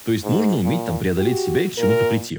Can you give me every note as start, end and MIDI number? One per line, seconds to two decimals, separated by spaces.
0.23 0.54 44
0.64 0.98 46
1.16 1.66 66
1.16 1.64 67
1.77 2.26 46
1.77 2.14 70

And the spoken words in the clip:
То есть, нужно уметь там преодолеть себя и к чему-то прийти.